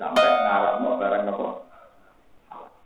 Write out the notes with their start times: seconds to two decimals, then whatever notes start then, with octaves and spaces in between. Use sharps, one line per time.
0.16 D#5 F5 F#5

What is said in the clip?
sampai ngarang barang apa?